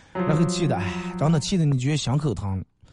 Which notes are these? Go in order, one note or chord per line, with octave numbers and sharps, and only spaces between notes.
F3 F#3